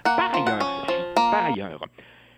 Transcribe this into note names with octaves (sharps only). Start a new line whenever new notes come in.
A#3 F#5
F3
F#5
C#4
F3
A#3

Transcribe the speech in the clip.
Par ailleurs, Sophie, par ailleurs,